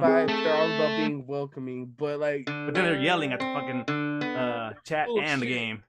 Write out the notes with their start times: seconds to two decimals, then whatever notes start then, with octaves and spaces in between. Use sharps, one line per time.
0.04 C4 G#4
0.28 A3 A4
2.47 D3
2.75 G3
3.40 C4
3.88 D3
4.21 B3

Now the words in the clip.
vibes. They're all about being welcoming. But like, But then they're yelling at the fucking uh, chat and the game.